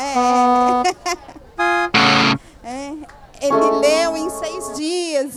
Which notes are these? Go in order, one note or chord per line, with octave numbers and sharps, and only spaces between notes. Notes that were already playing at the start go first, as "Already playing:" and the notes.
B3
F4 G#5 D#6
A2 C#3 C#5 F#5 D#6
G#3 A3 C#4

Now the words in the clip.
é. é ele leu em seis dias,